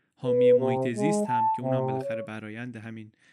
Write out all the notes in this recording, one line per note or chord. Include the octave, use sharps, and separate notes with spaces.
B4
C3
G#3
A5
C3
C#5